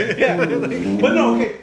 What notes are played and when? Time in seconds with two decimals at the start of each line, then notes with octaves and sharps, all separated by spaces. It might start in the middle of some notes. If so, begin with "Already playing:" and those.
0.27 F3
0.38 E3
0.49 C#3
0.61 C3
0.72 F2
0.84 G2
0.95 G#2
1.07 A#2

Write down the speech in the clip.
yeah. Like- But no, okay.